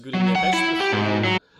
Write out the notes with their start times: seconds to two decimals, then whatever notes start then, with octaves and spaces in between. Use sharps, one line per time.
0.14 F#3
0.35 F#5
0.53 E4
0.80 G4
0.93 G#2
1.24 F#3